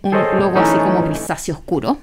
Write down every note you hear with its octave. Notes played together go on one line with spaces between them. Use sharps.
G#4 A4 C5 C#5 D#5 G5
E3 A3 C#4 D#4